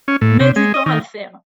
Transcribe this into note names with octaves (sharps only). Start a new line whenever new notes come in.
C#4
A2
C3
G#3
D#5
D#3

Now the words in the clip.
met du temps à le faire.